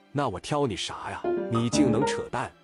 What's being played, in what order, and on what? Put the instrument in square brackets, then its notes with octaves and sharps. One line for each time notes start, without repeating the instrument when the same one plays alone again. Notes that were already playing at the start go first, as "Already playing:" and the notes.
[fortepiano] F4
G3
D#6
D2
G#3
A#4